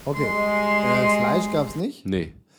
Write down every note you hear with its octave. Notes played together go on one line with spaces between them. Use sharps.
G3 G#3 C6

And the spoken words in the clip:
Okay. Äh, Fleisch gab es nicht, Nee.